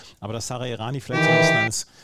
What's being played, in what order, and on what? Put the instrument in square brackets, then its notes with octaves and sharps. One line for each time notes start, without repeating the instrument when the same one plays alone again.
[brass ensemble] D#3 E3 [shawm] G4